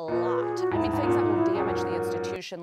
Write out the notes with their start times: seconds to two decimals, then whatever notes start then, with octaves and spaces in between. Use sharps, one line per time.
0.08 A#2 D#5
0.24 B4
0.40 G#4
0.55 F#4
0.71 G#2 E4
0.82 G#2
0.93 G#2
1.03 A#2 C#4
1.19 D#4
1.35 E4
1.51 F#2 G#4
1.67 G#2 A#4